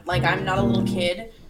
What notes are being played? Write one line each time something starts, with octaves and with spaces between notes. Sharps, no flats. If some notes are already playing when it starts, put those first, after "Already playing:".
D2 C3 D#3
C2 A#2 G3 A#3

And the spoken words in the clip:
Like, I'm not a little kid,